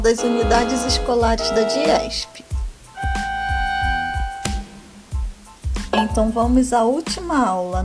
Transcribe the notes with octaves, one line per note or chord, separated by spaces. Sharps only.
F2 G#2 G#4 B4 F5
E2 A#4 E5
F#5 G5
C#5 A5